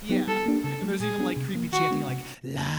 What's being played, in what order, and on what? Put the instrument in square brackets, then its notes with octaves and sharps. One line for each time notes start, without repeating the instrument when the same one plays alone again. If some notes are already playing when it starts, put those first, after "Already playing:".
[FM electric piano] F#3 B3 D#4 G4
[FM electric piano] G3 [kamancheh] A4
[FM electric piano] A#3 D4 G4
[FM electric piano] C#3 [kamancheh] A4
[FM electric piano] F#3 A3
[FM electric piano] A#2 [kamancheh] G#4
[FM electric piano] G3 B3 D4
C3
F3 A#3
[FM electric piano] D#3 [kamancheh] F#4
[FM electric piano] G#3 B3 D4 F#4
C3